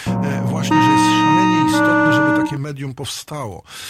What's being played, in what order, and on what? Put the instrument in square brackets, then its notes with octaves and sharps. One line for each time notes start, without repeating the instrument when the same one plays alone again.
[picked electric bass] A#2 F#3
[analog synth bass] D#4 [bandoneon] A#5 D#6
[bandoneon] D4